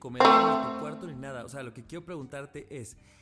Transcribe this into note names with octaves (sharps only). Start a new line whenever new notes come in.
A3 C4